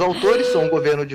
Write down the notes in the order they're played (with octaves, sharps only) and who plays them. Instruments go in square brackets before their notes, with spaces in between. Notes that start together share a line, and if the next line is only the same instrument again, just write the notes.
[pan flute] B4